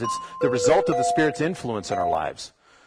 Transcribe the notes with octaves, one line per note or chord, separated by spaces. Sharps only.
C6
B4
B4
F5
F5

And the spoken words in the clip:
It's the result of the Spirit's influence in our lives.